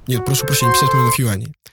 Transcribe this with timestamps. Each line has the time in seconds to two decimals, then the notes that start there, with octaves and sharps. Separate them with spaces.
0.12 F#4
0.37 A4 C5
0.60 F#4 C5 C6
0.85 A4 C5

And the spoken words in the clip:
Нет, прошу прощения, 50 миллионов юаней.